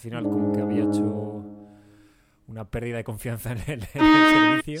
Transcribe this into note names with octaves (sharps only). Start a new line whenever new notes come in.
G#2 D4
G#2
D#4